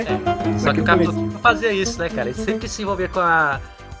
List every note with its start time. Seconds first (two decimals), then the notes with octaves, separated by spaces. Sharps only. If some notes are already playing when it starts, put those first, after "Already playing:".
0.09 G#2 F#4
0.26 G2 F4
0.40 G2
0.44 G#2 E4
0.62 B3
0.79 A#3
0.91 F4
0.96 E4
1.14 E4
1.49 D#4
1.85 A#3
2.11 A3
2.20 G#3
2.38 A3
2.49 A3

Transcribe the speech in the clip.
É, só que o Capitão não fazia isso, né, cara? Ele sempre se envolvia com a.